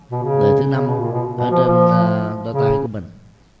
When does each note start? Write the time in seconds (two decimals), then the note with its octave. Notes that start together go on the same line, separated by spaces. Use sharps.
0.11 B2
0.23 C#3
0.74 C#3
0.87 B2
1.00 A#2
1.13 B2
1.38 B2
1.51 F3
1.64 F3
2.53 C#3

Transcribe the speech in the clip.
đời thứ năm ở trên ờ, đôi tay của mình.